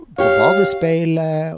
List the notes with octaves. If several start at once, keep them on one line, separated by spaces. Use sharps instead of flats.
G4 C#5 F5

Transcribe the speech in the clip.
på badespeilet,